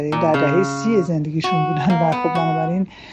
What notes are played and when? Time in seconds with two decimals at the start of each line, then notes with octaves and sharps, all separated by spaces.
0.12 A#2
0.34 C#3
1.44 F#4
1.90 A#3
2.12 B3
2.35 F#4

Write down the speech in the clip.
یعنی در دهه سی زندگیشون بودن. و خب بنابراین